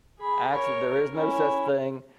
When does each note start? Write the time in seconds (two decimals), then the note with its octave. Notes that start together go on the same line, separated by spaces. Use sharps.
0.19 G#4 B5
0.51 A#4 C#5
1.13 C#4 E4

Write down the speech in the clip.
Accident, there is no such thing